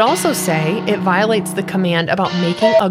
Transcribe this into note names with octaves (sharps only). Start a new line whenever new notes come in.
D#3 F#3
F4 D5
C#5 E5 A#5